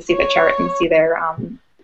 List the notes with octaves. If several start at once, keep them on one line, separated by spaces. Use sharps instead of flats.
C#5